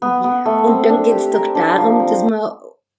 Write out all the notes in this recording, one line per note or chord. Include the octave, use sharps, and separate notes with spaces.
B3
B3
A3
C4
D4
G4
A#4
D4
F3
C4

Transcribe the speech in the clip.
Mhm. Und dann geht's doch darum, dass wir